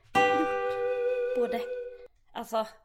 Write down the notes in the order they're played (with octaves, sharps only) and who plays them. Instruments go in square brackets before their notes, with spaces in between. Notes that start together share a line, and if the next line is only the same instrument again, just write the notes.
[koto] G4 [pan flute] B4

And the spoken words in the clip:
gjort både, alltså